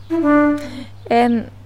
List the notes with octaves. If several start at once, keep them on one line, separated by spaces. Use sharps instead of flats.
E4
D4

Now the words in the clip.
en